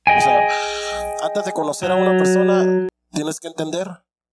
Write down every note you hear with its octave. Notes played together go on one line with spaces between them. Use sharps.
G#4 D#5 G5 G#5
F#3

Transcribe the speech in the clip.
O sea, antes de conocer a una persona, tienes que entender